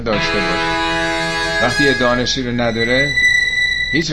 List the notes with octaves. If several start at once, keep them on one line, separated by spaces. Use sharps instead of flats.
E3 G4 G#4
G#5
B6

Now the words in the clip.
داشته باش. وقتی یه دانشی رو نداره هیچ